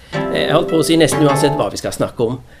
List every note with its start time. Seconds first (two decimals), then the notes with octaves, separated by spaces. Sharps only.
0.13 F3 G3 C4 E4
0.68 E5
1.12 D3 C#4 G4 C#5 C6
1.29 A3 G#4 A4 C5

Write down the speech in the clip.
Eh, jeg holdt på å si nesten uansett hva vi skal snakke om